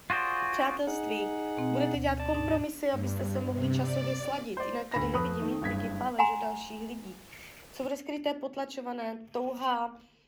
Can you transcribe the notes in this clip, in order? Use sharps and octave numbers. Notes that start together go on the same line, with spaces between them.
F4 F#4 G#4 C5 D5
D#4 G#4 F#5
B2 C4
D2
D5 A5
G#2 D4 D#4
G2
C3
D5
C5 D5
D2 B5 A#6
F2 B4 B5 D#6
D#3 A3
F#1 G2 G#6 B6
F#5 G#5 A#5 C6